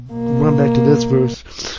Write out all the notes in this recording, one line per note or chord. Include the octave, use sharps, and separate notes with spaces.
B2 A#3